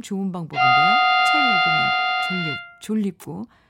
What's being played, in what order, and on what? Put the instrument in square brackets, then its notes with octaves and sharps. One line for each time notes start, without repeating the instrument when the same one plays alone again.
[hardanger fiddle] F5 [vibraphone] F#5 D#6